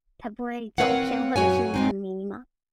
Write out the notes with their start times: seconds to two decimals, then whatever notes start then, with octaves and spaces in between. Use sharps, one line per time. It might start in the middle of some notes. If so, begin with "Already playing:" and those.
0.78 C4 A#4 B4 C#5 F5 F#5
1.36 F#2 F#4 C#5 G#5
1.74 G#3 C4 D#4